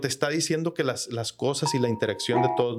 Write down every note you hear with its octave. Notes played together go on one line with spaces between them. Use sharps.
A#5
E4 F4 E5 F#5 G#5